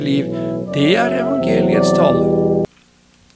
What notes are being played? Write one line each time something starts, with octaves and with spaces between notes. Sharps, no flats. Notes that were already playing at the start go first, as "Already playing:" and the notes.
Already playing: B1 A2 E3
E4
F#1 F#2 F#3 D5
E5
E2 C3 F#3
D5
E2 B2 G3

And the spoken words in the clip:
liv, det er evangeliets tale.